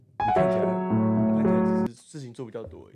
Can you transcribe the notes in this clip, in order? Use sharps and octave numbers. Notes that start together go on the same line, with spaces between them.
G#5
F#5
F#3 C#5 E5
F#3
A2
A2
F#3